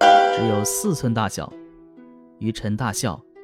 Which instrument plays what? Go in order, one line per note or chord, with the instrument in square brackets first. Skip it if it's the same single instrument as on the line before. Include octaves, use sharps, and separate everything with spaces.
[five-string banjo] G4 B4 F5